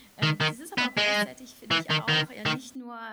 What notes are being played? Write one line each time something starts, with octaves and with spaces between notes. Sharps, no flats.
D#3
D#3
B3
G#3
E3
D#3
D#3
D#3